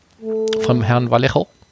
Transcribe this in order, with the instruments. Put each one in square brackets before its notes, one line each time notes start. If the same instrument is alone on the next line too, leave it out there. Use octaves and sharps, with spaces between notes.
[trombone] A3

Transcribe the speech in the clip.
vom Herrn Vallejo.